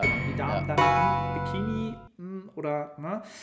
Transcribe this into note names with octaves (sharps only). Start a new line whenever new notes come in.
F#1 A#2 C#7
F#4 B4 F5 G#5 E6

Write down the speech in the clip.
Genau, die Damen ja. dann hm, Bikini hm, oder ne?